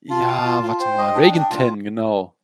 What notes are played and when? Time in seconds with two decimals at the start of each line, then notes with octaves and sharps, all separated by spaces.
0.10 F4 A5
0.24 F5 G5
0.37 A5
0.45 F4
0.63 F4
0.80 C5 G5
0.98 D#5
1.15 D4
1.32 D4
1.50 F4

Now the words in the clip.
Ja, warte mal. Reagan Penn, genau.